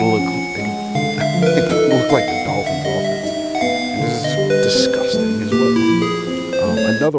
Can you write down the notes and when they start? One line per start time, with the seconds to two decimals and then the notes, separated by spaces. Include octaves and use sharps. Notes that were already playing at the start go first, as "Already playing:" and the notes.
Already playing: F3 F#5
0.19 C#4
0.58 G#3
0.95 D3 F5
1.21 E5
1.34 F3
1.42 A#4
1.46 B4
1.71 D#4 A4
1.91 D#5
2.09 B3 F5
2.28 F#5
2.47 D3 F#5
2.66 E5
2.85 G3 D#5
3.05 E5
3.23 D#4 E5
3.55 F#5
3.61 B3 F5
4.00 D3
4.24 D#5
4.37 G3
4.50 B4
4.75 C4
5.13 A3
5.51 A#2 G4
5.76 E4
5.90 F3
6.02 G#4
6.27 C4
6.53 C5
6.65 A3
6.77 C#5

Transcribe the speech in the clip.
look they, they look like the Dolphins' offense and this is disgusting as well. Um, another